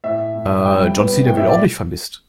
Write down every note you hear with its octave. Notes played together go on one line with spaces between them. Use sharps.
A2 E5
A2
G3 G5
B3
A2 G5
E5
D5